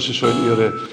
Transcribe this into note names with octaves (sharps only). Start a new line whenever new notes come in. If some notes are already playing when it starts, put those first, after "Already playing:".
B2 E3 F#3 E6